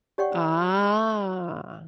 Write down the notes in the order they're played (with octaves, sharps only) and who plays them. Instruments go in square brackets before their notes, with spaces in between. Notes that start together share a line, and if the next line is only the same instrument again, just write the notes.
[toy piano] G4 C#5 D5 F#5 G5 C#6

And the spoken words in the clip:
啊。